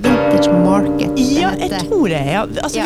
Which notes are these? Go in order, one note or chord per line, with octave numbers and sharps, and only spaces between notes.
G2 C#3 A#3 C#4